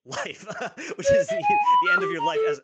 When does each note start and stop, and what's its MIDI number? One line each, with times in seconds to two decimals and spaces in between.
1.04 1.20 73
1.28 1.36 76
1.41 1.61 80
1.64 1.80 83
1.85 1.98 89
1.99 2.11 67
2.18 2.27 82
2.33 2.51 69